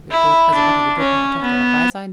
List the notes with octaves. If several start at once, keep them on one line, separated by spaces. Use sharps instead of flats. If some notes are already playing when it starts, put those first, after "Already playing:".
E4
D4
C#4
B3